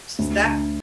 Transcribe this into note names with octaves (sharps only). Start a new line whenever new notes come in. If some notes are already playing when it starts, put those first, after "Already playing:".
D2
D3